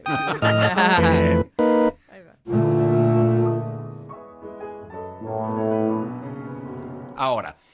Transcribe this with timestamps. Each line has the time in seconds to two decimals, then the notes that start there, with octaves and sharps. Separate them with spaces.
0.06 G5 D#6
0.42 A2 D#5 F6
0.76 G#3
0.98 F2 E3 A3 B4
1.59 A#3 D#4 B4
2.47 A#2 D3 A3 F4
5.22 A2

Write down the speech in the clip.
Muy bien. ahí va. Ahora,